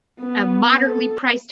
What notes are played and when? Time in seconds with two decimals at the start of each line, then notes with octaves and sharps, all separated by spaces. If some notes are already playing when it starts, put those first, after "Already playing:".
0.20 B3
0.86 A4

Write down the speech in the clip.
a moderately priced